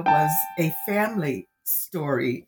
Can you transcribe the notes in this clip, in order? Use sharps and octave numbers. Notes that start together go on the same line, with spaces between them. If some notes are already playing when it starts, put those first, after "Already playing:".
G5 A5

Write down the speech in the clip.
was a family story